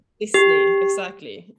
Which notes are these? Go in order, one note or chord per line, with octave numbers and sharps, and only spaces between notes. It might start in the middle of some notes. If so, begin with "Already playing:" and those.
G4